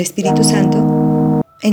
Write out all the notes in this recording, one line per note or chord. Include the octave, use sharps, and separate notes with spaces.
D#3 G#3 B3 D#4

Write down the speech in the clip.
Espíritu Santo, en